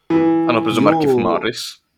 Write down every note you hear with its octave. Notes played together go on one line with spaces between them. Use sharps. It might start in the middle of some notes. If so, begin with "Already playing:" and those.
E3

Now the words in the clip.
Hanno preso Io- Markif Morris.